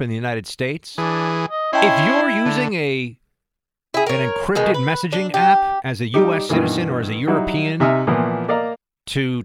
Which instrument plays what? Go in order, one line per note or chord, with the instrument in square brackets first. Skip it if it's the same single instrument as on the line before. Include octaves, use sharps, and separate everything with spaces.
[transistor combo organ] E3 G#4 [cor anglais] D4
[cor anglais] D#5
[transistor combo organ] C#4 C6 [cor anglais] E4 [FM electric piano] D#5 G5 A5
[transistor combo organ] D3
[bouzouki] E4 G#4
A#4 C#5
B2 D#3 G#3
B4
D4
G4
[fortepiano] G3 D#4 G4
G2 B2 D#3 E3 A#3
F#3 G3 D#4 E4
C3 D#4 E5 G#5 D#6 F6
A#2 E3 F3 B3 E4
A#3 D5 D#5 F5 A#5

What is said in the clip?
and the United States. If you're using a an encrypted messaging app as a U.S. citizen or as a European to